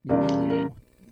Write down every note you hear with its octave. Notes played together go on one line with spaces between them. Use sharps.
E2 C#3 G3 D4 F4 A#4 D5
A#4